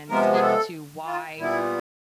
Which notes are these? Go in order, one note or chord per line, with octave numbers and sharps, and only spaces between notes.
C3 F3 G#3 B3 A#4
G#4
A4
F4
A#2 G3 B3 E4